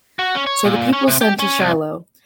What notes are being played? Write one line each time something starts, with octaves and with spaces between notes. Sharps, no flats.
F#4
C#4
C#5
A#2
C#4
C3
G4
C#4
C2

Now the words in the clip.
So the people sent to Shiloh,